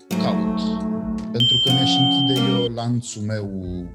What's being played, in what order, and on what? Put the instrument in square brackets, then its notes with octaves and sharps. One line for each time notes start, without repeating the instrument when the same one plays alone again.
[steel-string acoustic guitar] G#2 F#3 [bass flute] A3
[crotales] G7
[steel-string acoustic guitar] F3 F#5 [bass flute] C#4
[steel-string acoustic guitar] G3 A#3